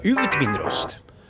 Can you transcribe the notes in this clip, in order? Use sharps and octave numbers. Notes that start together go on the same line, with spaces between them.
G3 C4 A4
C4 D4 F#4 G4 B4
G#4
B1 E2 C3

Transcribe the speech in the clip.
ut min röst?